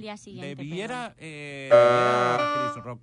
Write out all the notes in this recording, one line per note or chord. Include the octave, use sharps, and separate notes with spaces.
B2 D5
D4